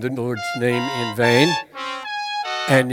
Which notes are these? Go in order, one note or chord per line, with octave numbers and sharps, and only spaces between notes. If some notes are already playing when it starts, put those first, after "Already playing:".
F5
C5 F5 A#5 B5
C#5 G#5 A5
C4 C#4
G#5
F#4 A4 D#5 F#5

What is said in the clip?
the Lord's name in vain and